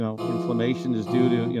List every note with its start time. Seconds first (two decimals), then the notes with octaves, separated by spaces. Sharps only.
0.18 E3 F3 G#3 B3
1.06 A#2 E3 F3 G3